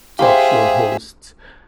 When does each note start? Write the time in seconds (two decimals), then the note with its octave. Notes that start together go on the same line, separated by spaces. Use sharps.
0.19 G4 G#4 C5 E5 F5 G5